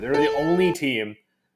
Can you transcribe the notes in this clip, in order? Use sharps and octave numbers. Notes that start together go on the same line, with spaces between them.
A4